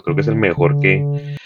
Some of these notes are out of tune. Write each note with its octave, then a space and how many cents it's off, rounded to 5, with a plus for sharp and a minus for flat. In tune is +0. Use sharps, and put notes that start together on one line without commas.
D3 +15
D3 -40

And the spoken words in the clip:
Creo que es el mejor que